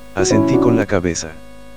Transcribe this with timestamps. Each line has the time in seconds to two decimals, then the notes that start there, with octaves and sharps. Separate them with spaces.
0.19 F#4
0.30 A2 E3 C#4 E4
0.53 D4 F#4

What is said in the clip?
asentí con la cabeza.